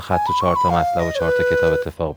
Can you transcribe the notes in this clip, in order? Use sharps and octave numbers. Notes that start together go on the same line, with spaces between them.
G#5
B5
C#6
B5
F5
D#5
C#5
B4